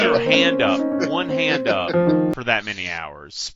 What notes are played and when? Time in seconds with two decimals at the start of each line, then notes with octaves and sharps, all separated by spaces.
0.01 A#3
0.26 C4
0.33 C#4
0.66 C#4
0.79 D#4
0.92 C#4
1.30 C4
1.94 F3
2.07 D#3